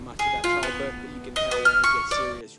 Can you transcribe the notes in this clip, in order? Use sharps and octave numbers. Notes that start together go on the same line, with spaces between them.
G#4
F4
B3
D#5
B3
F6
C#6
D5